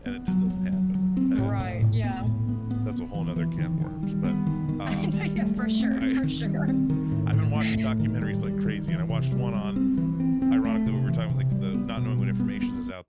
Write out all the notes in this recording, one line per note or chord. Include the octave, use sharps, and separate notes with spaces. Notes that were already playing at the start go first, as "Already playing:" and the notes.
B3
F#3
F#3
F#3
F#3
C4
A2
A2
A2
B3
A2
B3
B3
B3
E3
E3
D#3
D#3
G3
B3
D#3
D#3
G3
G3
A3
A3
C4
C4
D#3
G3
C4
D#3
A2
A2
A3
A2
D#3
G3
G3
D#3
E3
C3
G3
G3
C4
E3
C4
C4
A3
C3
E3
C3
G3
B3
B2
G3
B3
B3